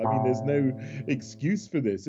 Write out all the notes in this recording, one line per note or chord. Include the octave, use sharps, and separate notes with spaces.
A2 G#3 C4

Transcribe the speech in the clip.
I mean, there's no excuse for this.